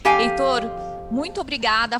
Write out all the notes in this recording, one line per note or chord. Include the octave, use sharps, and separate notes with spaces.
F2 G4 F5 G#5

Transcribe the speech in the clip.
Heitor, muito obrigada.